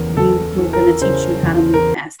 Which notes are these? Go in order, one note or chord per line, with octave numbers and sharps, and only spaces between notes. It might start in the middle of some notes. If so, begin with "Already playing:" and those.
Already playing: E2 C#3 A#4
E2 A4
E3
A#4
C#3 C5
E2
A#4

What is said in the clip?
we we're going to teach you how to move past